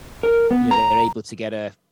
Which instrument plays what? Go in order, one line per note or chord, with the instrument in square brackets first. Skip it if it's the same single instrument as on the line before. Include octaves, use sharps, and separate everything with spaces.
[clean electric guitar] A#4
B3
A#5